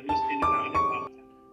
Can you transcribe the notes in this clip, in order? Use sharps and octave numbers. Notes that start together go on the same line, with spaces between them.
A5
D6
C#6